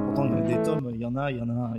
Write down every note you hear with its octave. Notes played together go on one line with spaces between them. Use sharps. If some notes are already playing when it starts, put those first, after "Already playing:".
Already playing: G#2 G#3 C#4
E4
E3
A3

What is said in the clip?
pourtant, il y en a des tomes, il y en a, il y en a,